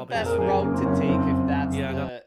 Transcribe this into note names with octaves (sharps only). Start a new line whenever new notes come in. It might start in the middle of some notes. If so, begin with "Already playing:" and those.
F2 G#4
A#4
F#1 G#4
G#4
C#3 A#3
C4
F#1 C#4
F2 C4